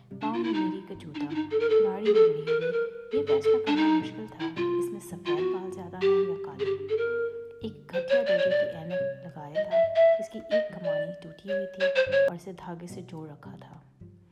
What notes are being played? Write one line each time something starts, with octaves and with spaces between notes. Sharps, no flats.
D4
F4
E4
D#4
D#4
D4
E4
D#4
A4
A#4
A4
G#4
A4
A#4
B4
A#4
A4
A4
A4
D4
D#4
E4
F4
F4
F#4
G4
G#4
G4
A4
A#4
C5
C#5
D5
C#5
D5
C#5
D#5
E5
E5
D#5
D5
C#5
C#5
C5
C#5